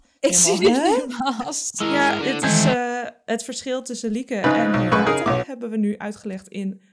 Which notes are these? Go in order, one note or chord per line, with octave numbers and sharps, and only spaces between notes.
G#3 E4 A#4
D3
D#3 E3 G#3 A3 C4
G#2 C#3 F3 D#4 B4
B1
F#2 G#3 A3 B4 C#6
C#3 D#4 G#4 A#4
B1 B3 C#5 D6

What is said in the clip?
Ik Ja, zie dit vast. Ja, het is eh, het verschil tussen Lieke en Honorata hebben we nu uitgelegd in